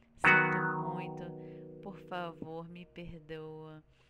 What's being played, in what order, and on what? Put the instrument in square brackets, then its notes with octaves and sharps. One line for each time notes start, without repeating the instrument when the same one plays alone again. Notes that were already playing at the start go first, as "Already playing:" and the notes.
[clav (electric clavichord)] D#3 F#3 B3 F#4